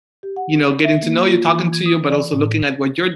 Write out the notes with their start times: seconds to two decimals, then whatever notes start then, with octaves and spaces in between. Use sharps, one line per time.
0.23 G4
0.36 F#5
0.84 E5
1.03 A#3
1.25 F4
1.48 E3
1.72 G#6
1.86 D#6
2.10 D5
2.33 A2